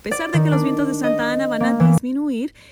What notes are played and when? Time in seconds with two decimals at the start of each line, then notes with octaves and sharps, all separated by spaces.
0.11 D5
0.34 D#3
0.52 D4
1.04 D#5
1.60 A#3
1.80 E3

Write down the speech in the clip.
pesar de que los vientos de Santa Ana van a disminuir